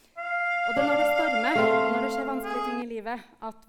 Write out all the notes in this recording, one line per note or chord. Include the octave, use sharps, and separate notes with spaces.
F5
D4
A3 C4
G#4